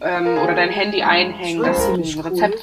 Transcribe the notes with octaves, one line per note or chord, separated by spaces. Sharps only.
F4
A#4
D#2 D#3 A#3 G#4
G2 F3 G#3
G2 F3 G#3 C5
A#4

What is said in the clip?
ähm, oder dein Handy einhängen, dass du ein Rezept cool.